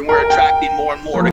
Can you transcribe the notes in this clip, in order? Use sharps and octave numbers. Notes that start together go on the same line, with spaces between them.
A#4
G5
F3 A#3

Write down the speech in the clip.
And we're attracting more and more to